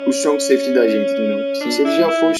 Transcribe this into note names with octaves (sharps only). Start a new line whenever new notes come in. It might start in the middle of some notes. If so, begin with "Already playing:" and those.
Already playing: C#4
D4
E4
E4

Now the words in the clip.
o strong safety da gente, entendeu? Sim, Se ele já sim, for o sim.